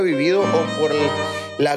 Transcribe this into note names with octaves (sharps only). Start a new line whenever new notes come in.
C5
A2 G3 C4 D#4 D5
D#5
G2 D#3 G3